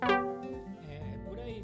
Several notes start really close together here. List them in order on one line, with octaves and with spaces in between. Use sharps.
B3 C#5 G4